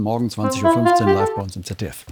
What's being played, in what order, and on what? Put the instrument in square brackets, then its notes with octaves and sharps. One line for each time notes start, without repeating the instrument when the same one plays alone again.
[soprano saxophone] C4
E4
F4
G4
A4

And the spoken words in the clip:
Morgen 20.15 Uhr live bei uns im ZDF.